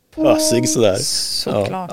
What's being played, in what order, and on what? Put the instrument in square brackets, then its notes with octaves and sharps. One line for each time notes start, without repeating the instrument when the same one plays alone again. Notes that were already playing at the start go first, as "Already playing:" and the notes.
[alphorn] D#4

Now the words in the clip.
pösig sådär. Såklart.